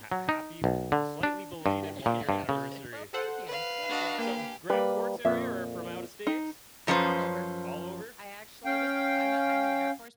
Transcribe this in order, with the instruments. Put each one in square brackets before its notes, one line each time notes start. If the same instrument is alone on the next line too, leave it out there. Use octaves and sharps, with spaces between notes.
[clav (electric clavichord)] F#3
D#4
B1
D3
D4
G2
A#2
G2
C#3
[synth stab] A4 C5 F#5
[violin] B4 F5
[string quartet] D4 F#4 D#5
[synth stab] A#3 [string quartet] G4 G#5
[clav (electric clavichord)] G3 A#3 [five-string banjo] B4
[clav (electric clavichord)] F2 A#2 [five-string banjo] E5
[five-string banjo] D#4
[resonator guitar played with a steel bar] F#2 F3 C#4 B4 C5
[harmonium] C#4 F5 G5